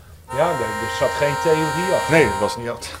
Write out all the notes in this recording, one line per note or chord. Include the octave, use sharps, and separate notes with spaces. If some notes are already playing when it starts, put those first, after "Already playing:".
C4 A#4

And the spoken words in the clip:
Ja, er, er zat geen theorie achter. nee, het was niet altijd.